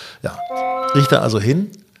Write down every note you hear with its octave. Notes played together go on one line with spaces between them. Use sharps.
F5
C4 F#5
E6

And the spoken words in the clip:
ja, richte also hin,